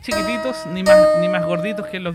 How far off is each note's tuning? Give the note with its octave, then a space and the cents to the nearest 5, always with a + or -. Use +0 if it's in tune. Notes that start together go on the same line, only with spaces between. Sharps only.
D#4 +35
D#4 -20